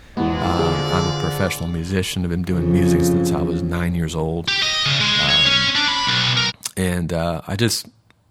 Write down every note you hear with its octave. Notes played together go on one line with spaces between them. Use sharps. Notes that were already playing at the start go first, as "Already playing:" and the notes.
E2 G#3 B3 F4 C5 D5
D3 G#4
F2 C#3
G4
D#5
C#3
G#3
C#5
C#4
D4
B5
B1
A#4